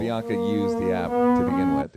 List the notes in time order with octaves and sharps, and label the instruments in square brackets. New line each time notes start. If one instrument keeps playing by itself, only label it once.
[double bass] A#3
B3
C#4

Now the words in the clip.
Bianca used the app to begin with.